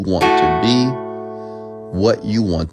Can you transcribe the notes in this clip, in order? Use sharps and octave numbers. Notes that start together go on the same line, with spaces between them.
A2 A3 F#4